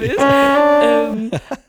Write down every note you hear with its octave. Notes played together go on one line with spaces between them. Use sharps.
C#4
D4